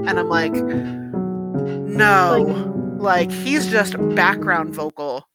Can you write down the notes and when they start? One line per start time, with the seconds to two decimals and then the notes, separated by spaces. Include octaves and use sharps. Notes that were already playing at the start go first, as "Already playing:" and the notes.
Already playing: A2 G4
0.12 A4
0.31 A2 E4
0.52 B3
0.73 B2
1.13 F#3
1.54 C#3
1.95 C#3
2.36 F#3 G3
2.76 B2
3.17 F#3
3.57 F#3
3.98 D#3 G#3
4.39 D#3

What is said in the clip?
And I'm like, no, like, he's just background vocal.